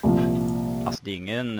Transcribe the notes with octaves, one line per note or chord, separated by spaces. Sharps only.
C2 A#2 F3